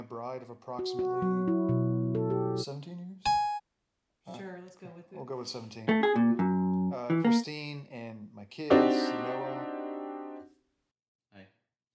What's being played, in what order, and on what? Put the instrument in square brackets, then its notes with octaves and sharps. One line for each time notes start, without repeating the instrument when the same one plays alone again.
[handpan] F#4
F#4
F#3
E4
B2
A4
G4
[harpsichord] G#5
[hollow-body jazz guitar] A3
G#4
A#2
F#2
E3
A#3
[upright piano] C4 D4 D#4 F#4 G4